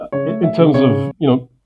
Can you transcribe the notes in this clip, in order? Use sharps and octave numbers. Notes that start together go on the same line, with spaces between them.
C#3 C#5
A3
A3 E5
C#3
C#3 C#5
C#3